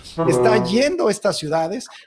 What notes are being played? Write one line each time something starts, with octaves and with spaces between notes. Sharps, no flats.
E3
C3
B2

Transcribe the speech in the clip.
está yendo a estas ciudades,